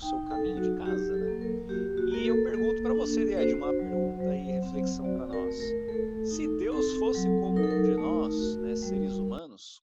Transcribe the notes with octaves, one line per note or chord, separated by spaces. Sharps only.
D#4 G5
A4
F#3
F#4
F#3 G4
A4
A#3
A#4
F#4 G4
F#4
A#3 A#4
A4
A#3 A4
D4
F#4 C5
F#3
F#3
C4
F#4 D5
A#4
A3
A#4
A3 A4
D#4
C4 A4
F#3
D#4 A#4
A4
A#4
A3
F#4
G3